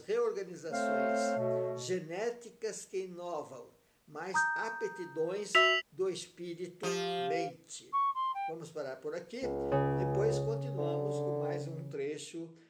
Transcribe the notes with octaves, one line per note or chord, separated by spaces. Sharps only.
A3 C4 C5 C#5 F5
B2
A#5 D#6 G6
F#4 E5 E6 B6 F7
F3 G4
C#6
C6
G5
C#2
C#3
D3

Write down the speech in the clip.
reorganizações genéticas que inovam, mas aptidões do espírito mente. Vamos parar por aqui. Depois continuamos com mais um trecho